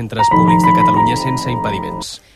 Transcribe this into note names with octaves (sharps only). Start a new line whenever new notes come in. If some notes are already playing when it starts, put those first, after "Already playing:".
A#5
F1 F2 D#3 B5
A#5
B5
B5
A#5